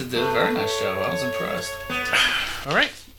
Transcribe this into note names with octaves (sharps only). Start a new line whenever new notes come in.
A3 B4
C#5
B3